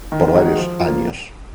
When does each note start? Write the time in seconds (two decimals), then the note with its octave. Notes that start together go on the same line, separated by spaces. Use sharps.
0.12 D#3
0.34 G#3 D#4 F#4
0.57 F3
0.80 F4
0.85 A#3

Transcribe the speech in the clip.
por varios años.